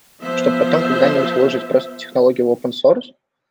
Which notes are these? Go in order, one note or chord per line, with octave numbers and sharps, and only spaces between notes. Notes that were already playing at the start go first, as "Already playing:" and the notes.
F3 B3 C5 E5